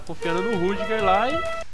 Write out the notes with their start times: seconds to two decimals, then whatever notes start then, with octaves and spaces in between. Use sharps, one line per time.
0.21 A#4
0.79 E5